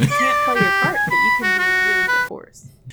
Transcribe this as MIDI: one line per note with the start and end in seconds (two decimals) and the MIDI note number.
0.11 0.53 74
0.55 0.87 67
0.95 1.05 80
1.11 1.36 83
1.43 1.59 66
1.59 2.07 66
2.08 2.22 71